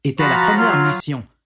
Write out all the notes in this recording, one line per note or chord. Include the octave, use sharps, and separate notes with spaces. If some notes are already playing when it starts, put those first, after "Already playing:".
F3 F#4 A#5 B5 A6
F#3 F4 F6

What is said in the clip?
était la première mission